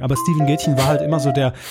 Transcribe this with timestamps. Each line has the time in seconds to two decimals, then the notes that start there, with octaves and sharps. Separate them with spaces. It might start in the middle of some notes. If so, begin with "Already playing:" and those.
0.16 E4 C6
0.40 G4 C5 F5
0.64 D4 E5
0.77 E5
0.88 A4 C5 D5
1.12 D4 E5
1.26 F5